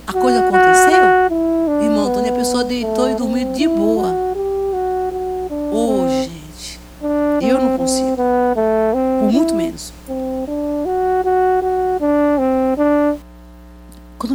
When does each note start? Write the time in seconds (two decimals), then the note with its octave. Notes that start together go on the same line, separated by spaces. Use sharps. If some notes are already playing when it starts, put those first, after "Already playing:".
0.14 F#4
0.52 F#4
0.91 F#4
1.30 E4
1.68 D4
2.05 B3
2.82 A3
3.20 C4
3.59 E4
3.97 F#4
4.35 G4
4.73 F#4
5.12 F#4
5.50 D4
5.88 C4
7.03 D4
7.42 C4
7.79 C4
8.18 B3
8.56 A3
8.94 C4
9.33 E4
10.09 C4
10.48 D4
10.85 F#4
11.25 F#4
11.62 F#4
12.01 D4
12.39 C4
12.78 D4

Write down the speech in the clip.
a coisa aconteceu, irmão Antônio, a pessoa deitou e dormiu de boa. Ô, oh, gente, eu não consigo. Por muito menos. Quando